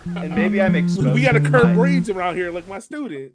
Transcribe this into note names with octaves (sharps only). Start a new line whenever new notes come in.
F3
G#3
F3
D3
D3
F3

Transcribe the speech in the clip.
and maybe I'm we, exposing. we got to curb my- grades around here, like my student.